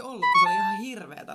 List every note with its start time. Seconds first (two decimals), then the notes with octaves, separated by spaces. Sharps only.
0.23 B5
0.34 C#6
0.46 A5